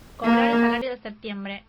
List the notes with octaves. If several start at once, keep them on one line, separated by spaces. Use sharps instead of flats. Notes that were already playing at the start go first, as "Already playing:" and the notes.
A#3